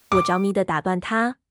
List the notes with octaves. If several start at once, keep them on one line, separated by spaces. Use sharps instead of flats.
D6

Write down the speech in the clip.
我着迷的打断他。